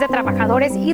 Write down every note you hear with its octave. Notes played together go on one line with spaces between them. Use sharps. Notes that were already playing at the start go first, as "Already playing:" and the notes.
Already playing: C6
C4
G2
C4
C4
G3